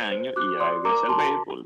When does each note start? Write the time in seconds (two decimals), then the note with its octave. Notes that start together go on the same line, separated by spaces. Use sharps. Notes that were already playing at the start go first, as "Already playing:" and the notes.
Already playing: C5
0.11 C5
0.36 F#4 D6 F#6
0.60 D5 C6 D#6
0.85 A#4 A#5 D6
1.09 F#4 A5 C6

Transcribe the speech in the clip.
año y ya regresa al béisbol.